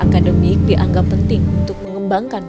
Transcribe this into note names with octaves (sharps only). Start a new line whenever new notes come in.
E1 F2 G#2 D3